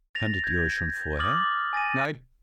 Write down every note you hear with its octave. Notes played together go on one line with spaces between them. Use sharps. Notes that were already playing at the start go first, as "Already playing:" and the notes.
A6 A#6 F7
G6 G#6
D6 D#6 F6 A6 F#7
G#5 A6 A#6 D#7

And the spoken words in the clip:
Kanntet ihr euch schon vorher? Nein.